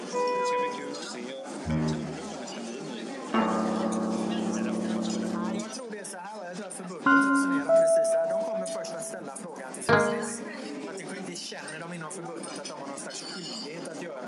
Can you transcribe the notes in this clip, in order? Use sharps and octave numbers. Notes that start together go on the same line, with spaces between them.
B4
D#2
F#2 A2
C#4 C6 F6 F#6
E5
G#3 A#3